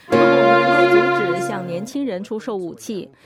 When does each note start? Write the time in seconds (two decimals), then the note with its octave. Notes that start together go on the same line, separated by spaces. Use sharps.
0.12 C#3 A#3 F4 C#5